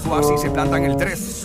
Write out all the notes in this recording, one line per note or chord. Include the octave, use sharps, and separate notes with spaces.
D3
C#3